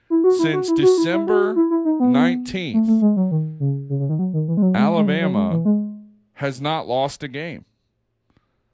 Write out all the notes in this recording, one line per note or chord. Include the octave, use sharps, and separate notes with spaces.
E4
F#4
E4
F#4
E4
F#4
E4
E4
F#4
E4
E4
D#4
B3
A3
A3
G#3
F#3
D#3
C#3
C#3
C#3
D#3
F#3
D#3
E3
G#3
F#3
G#3
G#3
F#3
F#3
G#3
E3
G#3